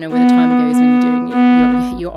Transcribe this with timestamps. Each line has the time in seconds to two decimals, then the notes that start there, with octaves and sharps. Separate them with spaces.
0.11 B3
0.72 B3
1.32 B3